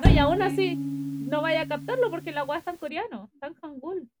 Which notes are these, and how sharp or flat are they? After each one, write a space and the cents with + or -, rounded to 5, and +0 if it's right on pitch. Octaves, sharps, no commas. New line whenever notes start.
D3 -10 C#4 +0